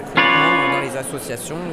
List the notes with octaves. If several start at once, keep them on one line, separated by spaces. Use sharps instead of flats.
C#4 F4 B4 C#5 D5